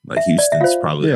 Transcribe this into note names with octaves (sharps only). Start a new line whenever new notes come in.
E5
D5
E5
F4 C5 F5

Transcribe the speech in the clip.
Like Houston's probably yeah.